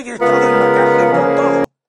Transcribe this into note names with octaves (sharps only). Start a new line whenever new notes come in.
C#3 G#3 B3 F4 A#4
C#3 F3 A#3 C#4 G#4